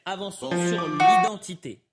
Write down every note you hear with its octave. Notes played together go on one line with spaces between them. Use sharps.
F3
D6
F#4